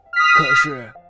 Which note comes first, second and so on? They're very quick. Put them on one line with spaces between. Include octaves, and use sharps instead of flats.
F6 B6 D#6